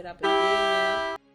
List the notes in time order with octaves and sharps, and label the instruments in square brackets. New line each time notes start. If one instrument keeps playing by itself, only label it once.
[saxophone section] E4 G4